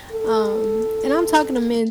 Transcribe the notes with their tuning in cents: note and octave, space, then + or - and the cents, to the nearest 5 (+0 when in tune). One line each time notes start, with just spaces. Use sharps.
A4 +5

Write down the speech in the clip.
Um, and I'm talking to men